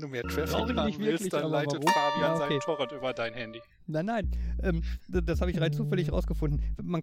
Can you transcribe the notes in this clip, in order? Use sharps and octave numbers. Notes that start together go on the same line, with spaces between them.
D#2 F3 C#4 A#4 E6 F6
D5 A#5
A#1
A1
C2
D3
G#1
G#1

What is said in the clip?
du mehr Traffic haben nicht willst, wirklich, dann leitet warum? Fabian Ja, okay. seinen Torrent über dein Handy. Nein, nein. Ähm, das habe ich rein zufällig rausgefunden. Man